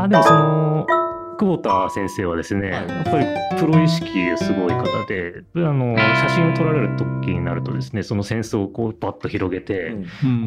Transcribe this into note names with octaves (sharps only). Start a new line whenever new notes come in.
C#5 E5 G#5 B5 C#6
E4 A4 D5 A5 A#5 D#6
F4 E5 E6
B5 C#6
C4
A#2
D4
G5
F#3
E3
E4
G3
B2
C5
C2 E4 F4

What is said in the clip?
ああ、でもその、久保田先生はですね、はい。やっぱりプロ意識すごい方で、あの、写真を撮られる時になるとですね、そのセンスをこうバッと広げて、うん。